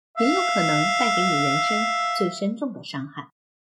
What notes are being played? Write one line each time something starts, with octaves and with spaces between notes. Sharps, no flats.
E5 F5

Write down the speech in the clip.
也有可能带给你人生最深重的伤害。